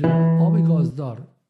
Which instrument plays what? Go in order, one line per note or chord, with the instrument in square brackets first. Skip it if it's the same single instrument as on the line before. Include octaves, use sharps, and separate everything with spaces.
[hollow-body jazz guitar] E3